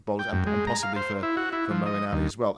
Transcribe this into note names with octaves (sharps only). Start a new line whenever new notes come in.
G5
F#2
G#3
A#5
F5
C5
E4
F#4
E4
F3
D#5
D#2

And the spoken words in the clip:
bowlers and, and, possibly for, for Moeen Ali as well.